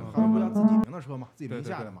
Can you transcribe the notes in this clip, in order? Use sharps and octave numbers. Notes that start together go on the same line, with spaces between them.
A3
G#3
A3